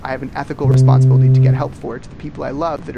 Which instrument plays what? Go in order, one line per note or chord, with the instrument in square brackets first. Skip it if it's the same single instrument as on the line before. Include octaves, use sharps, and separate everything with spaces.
[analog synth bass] C3